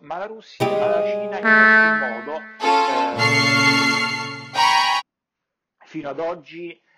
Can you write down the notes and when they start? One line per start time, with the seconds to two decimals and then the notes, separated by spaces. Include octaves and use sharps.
0.60 G3 G#3 G4
1.44 A3
2.61 C#4 F4 A4
3.16 A#2 C#3 A4 C#6 F6 C7
4.55 G5 G#5 A#5 B5 C#6